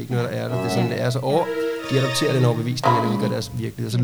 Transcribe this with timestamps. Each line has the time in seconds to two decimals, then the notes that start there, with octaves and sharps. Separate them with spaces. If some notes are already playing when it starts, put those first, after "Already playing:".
0.50 F#2 E5
1.28 E4 A#4
1.75 C#5 D#5 A#5 D#6 A6 A#6
2.21 D#3
2.83 C#3 E4 B5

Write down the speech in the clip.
ikke noget, der er der, det er sådan, Ja. det er. Så over, de adopterer den overbevisning, og det udgør Enig. deres virkelighed, og så Yes.